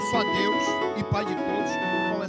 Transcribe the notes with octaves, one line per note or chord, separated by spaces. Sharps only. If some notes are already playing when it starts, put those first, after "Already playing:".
Already playing: F#3 G#3 A3 B3 B5
G#3 B3
E4
B3 D#4
C#4 E4
E4 G#4
F#4 A4
G#4
D#4 F#4 G#5
C#4 E4
B3 D#4
C#4 E4
A5
F#3
E3
F#3